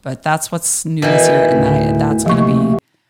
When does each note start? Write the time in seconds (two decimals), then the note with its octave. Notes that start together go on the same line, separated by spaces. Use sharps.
1.02 B2 D#3 E3 E5
1.53 D2 A2 D3
2.26 C3 F3 A3 A#3 C#6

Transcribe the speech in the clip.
But that's what's new this year, and that that's going to be